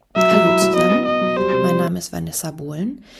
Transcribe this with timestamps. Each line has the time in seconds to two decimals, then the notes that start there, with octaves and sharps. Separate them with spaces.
0.16 F#3 E5
0.31 F#3
0.46 E4
0.62 F#3
0.76 B3 D#5
0.91 B3
1.06 B3 D#5
1.21 F#3
1.36 G3 C5
1.52 C3
1.67 G3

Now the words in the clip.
Hallo zusammen, mein Name ist Vanessa Bohlen.